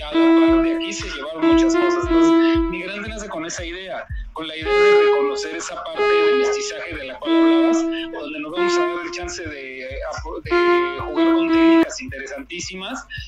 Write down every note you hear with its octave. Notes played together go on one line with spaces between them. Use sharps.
E4
E4
F4
E4
G#4
G#4
E4
F4
F4
E4
E4